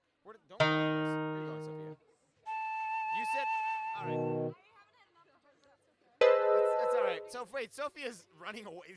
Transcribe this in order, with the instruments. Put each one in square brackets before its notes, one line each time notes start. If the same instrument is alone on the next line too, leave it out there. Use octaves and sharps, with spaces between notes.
[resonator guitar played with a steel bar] D#3 D#4
[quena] A5
[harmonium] B2 D#3
[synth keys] G#4 B4 C5 D#5 A5 E6